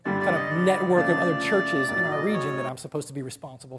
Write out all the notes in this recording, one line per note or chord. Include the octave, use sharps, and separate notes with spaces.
G2 D3 G3 D5
D5
D#5
D5
C#3 F3 A3 D4 D5
B1 A2 F#3 D5
D#5
C#5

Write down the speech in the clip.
kind of network of other churches in our region that I'm supposed to be responsible